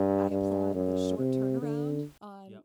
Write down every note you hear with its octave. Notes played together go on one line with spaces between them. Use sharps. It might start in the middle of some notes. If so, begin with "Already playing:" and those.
Already playing: G2
G2
F#2
C3
D3